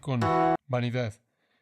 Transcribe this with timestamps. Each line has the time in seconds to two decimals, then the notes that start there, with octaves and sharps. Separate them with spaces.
0.21 E3 F#4